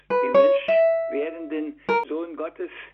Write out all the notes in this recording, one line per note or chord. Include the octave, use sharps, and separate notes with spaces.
B4
C#5
E5
A#4